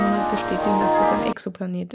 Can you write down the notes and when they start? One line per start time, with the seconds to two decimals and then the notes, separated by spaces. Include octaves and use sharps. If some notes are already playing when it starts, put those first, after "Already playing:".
Already playing: A#3 D#4 F4 A#4
0.13 G#3 D4
0.36 G#2
0.58 D#3 G#3
0.80 D#3 F4
0.94 G#4
1.02 G3 A#3 G4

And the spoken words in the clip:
man halt bestätigen, dass das ein Exoplanet